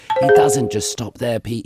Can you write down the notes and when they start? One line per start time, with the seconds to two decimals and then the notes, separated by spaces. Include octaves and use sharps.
0.10 A5
0.16 C5
0.23 F5
0.29 G#4
0.35 F#5